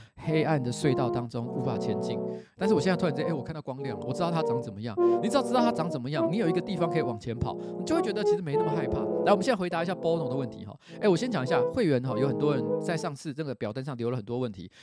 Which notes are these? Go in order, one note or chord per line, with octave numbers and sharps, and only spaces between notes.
D#3 G#3 E4
F4
B2 F#3 A3
B2 F#3 A#3 A4
C5
D3 G3 A#3 G#4
A#4
B2 G3 A#3 F4
D#4
D#4
B2 F#3 A#3 E4
F#4
F4
A#2 F3 G#3
F#4
G#4
A2 F3 G#3 A4
B4
C3 E3 A3 C5
B4
C3 E3 A3
B4
D#3 G#3 C5
B4
A4